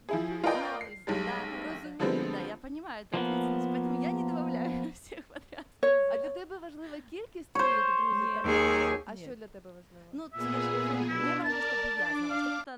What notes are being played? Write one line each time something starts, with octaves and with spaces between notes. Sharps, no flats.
F3 E4 G#4
F4 A#4 B4 D5 D#5 G5
C7
B1 G3 G#3
D3 F3 G3 G#3 B3 C4
F3 A#3 B3
C#5
C5 C#5
D#2 G#4
A#2 B3 G#4 E5
B2 D4 E4
A#4 D5 A5
D4 D6
F5